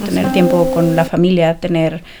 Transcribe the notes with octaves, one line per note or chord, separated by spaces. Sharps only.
C4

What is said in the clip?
Tener tiempo con la familia, tener